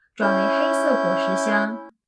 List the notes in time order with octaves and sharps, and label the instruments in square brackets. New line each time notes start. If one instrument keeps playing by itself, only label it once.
[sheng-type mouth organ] C#4 E4 G6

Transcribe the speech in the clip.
转为黑色果实香，